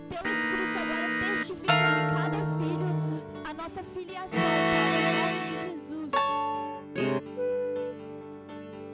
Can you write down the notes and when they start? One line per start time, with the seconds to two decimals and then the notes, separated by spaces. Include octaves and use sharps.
0.25 A#3 D#4 B4
1.68 D#3 A3 A#4 F5
4.33 E3 A3 F#4
6.13 C#5 A5
6.96 C3 G#3 C#5
7.36 B4